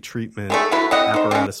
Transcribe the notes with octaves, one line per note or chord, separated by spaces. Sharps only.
D#3 G#3 A3
F#3 A3 E4 B4
C4 E4 D#5 F#5
D#4 C5
C4 C#4